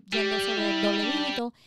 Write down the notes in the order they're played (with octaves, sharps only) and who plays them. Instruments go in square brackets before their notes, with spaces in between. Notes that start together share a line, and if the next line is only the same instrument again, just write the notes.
[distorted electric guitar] G3 [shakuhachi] G4
[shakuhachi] E4
D4